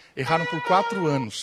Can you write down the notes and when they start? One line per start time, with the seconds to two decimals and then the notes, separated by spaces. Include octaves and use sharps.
0.26 B4
0.65 A#4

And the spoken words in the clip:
erraram por quatro anos.